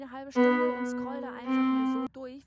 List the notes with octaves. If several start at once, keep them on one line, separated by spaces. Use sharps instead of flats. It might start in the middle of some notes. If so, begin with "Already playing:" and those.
B3
C4